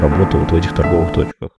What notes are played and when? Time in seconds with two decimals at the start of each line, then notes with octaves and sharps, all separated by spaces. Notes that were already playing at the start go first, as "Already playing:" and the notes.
Already playing: E2 D3 F3 A3
0.11 E2 D3 F3 A3
0.84 E2 D3 F3 A3 E5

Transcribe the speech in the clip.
работу вот в этих торговых точках.